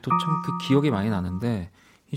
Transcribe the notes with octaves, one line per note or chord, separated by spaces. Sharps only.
F3 A#5 D6 D#6